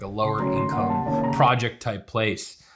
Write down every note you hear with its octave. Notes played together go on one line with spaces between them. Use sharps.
C#3 C6
F#3 A3 C#4 A#5
D#3 C6
A#3 F#5
C#4
C3 A5
D#3 A#3 C#4 A5
C#3 A#5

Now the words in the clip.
a lower income project type place.